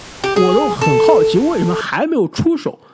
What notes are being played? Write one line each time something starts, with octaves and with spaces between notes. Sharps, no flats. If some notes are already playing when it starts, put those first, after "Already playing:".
G4
G#4
A4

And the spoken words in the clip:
我都很好奇为什么还没有出手？